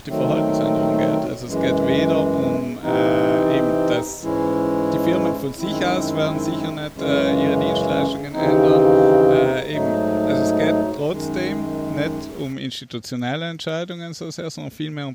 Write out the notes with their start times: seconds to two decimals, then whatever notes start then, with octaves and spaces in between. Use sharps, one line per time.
0.08 D#3 F#3 A3 C4
1.45 F#2 E3 G#3
2.83 C3 E3 C4 D#4
4.21 G#2 E3 G#3 C#4 E4
5.58 F#2 D#3 G#3 C4 E4
6.95 F#2 C#3 E3 G#3 C#4
8.33 D#2 C#3 E3 C4 D#4
9.71 G#2 F#3 A3 D#4
11.08 F#2 D#3 G#3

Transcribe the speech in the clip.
die Verhaltensänderung geht. Also es geht weder um äh, eben das die Firmen von sich aus werden sicher nicht äh, ihre Dienstleistungen ändern. Äh, eben, also es geht trotzdem nicht um institutionelle Entscheidungen so sehr, sondern vielmehr um